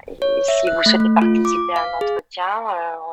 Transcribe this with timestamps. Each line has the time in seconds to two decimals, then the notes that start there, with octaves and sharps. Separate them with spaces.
0.22 C#5
0.48 E5
0.67 F#6
0.86 A3
1.00 A3
1.22 F4
1.45 D6
1.76 F5
2.01 G#4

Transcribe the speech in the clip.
Et si vous souhaitez participer à un entretien euh,